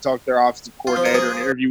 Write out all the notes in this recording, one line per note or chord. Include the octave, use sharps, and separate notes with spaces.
F4
F3
A#4
G#4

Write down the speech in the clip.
talk to their offensive coordinator and interview